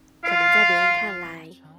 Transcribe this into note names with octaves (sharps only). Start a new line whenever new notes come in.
F4 F5